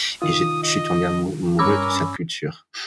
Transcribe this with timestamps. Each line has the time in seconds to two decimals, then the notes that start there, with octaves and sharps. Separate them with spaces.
0.22 C2 D#3 F4 D#6
0.63 D#5
1.59 G2 C#4 A#4 B5 D6 E6